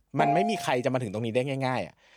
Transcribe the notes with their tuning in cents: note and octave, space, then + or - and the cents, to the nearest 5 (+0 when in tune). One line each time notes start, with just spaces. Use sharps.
F5 +0 G#5 -25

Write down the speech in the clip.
มันไม่มีใครจะมาถึงตรงนี้ได้ง่าย ๆอะ